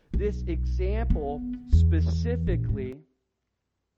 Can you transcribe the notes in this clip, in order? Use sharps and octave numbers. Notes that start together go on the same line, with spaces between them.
B1
B3
E2
A#1
G#2